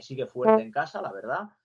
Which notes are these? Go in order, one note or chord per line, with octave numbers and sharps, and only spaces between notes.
A3